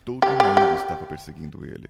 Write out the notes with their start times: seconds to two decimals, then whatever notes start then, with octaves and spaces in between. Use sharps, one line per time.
0.22 G4
0.40 G4
0.57 G4